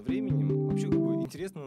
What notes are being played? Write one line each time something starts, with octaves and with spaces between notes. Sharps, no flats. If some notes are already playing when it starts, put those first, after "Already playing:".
C4
D3
G4
G3
E4